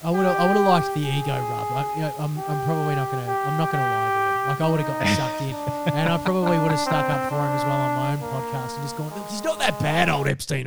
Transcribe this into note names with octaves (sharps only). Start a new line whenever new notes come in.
G4
G#4
G4
G4
G4
D#4
D4
D4
C4
D4
A#3
G#3
G#3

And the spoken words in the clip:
I would have. I would have liked the ego rub. I, you I'm. I'm probably not gonna. I'm not gonna lie there. Like I would have gotten sucked in, and I probably would have stuck up for him as well on my own podcast and just gone, look, he's not that bad, old Epstein.